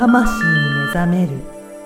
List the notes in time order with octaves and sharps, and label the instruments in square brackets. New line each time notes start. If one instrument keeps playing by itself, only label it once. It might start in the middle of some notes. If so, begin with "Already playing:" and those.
Already playing: [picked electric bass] A3
[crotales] F6
D6
A6
G7
A6